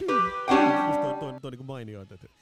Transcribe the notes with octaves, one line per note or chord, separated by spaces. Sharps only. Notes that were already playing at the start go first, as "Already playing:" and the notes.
G4 B4
G3 C#4 D4 F#5 G5